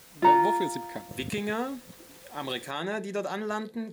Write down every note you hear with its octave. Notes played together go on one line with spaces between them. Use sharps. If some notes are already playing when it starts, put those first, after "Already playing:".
F4 A#5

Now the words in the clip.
Wofür ist sie bekannt? Wikinger. Amerikaner, die dort anlanden.